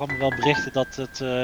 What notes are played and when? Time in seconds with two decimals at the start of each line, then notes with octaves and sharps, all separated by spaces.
0.10 B6
0.21 B6
0.32 G#6
0.43 A5
0.54 G6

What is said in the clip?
allemaal wel berichten dat het eh,